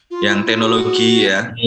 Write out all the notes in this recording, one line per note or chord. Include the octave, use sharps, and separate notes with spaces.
F4
E4
E4
F4
G#4
F#4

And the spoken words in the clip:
yang teknologi ya hmm.